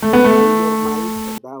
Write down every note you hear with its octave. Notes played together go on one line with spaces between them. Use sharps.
A3
B3
A3